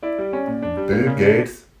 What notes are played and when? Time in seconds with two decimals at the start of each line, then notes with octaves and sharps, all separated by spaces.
0.03 E4 D5
0.18 G3
0.33 C#4
0.47 A#2
0.62 D4
0.77 G3
0.93 A#3
1.07 C#3
1.22 D4 D5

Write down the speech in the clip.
Bill Gates